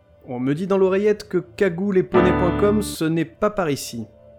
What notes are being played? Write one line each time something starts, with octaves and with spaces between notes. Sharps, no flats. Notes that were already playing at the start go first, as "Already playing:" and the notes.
D2 A2 B3 D4 E4 D5